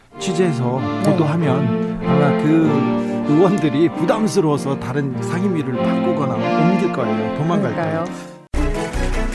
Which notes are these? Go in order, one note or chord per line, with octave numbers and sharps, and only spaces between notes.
D3 G3 A#3 F4
A2 A3 D4 F4
A#2 F3 A3
F3 A3 C4
A#2 G3 A#3 D4
A#2 A3 D4 F4
D#3 G3 C4
D3 F3 A#3
A#2 G3 A#3
A2 F3 C4
F3 A#3 D4 F4
F3 A3 C4
D3 F3 C4 D#4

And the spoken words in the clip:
취재해서 네. 보도하면 네. 아마 그 의원들이 부담스러워서 다른 상임위를 바꾸거나 옮길 거예요. 도망갈 그럴까요? 거예요.